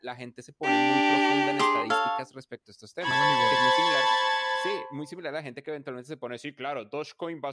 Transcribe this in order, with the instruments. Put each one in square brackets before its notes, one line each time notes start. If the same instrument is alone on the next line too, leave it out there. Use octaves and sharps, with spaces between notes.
[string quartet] D4 G4
[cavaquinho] G#4 C6 D6
A4 C#5 F5
[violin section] C5 A5 B5 C#6 G#6 A6